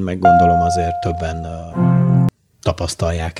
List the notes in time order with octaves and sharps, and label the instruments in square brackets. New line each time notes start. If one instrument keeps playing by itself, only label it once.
[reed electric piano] F5
[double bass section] C3 F3